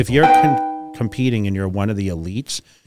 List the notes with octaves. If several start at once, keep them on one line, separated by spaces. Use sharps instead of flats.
D#4 B4 G5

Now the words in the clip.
if you're con- competing and you're one of the elites,